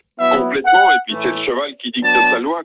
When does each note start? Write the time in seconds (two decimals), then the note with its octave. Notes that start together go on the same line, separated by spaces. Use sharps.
0.18 F#3 B3 E4 E5
0.65 F#5
1.10 A2 E3 A3
2.01 F#3 B3 D4 A5